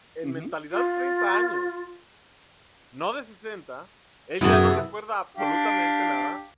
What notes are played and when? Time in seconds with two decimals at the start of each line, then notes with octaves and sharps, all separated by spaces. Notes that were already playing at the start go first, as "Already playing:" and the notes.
0.71 F4
4.41 F#2 C3 E3 B3 E4 G#4 A4 B4
5.37 D4 G4 F5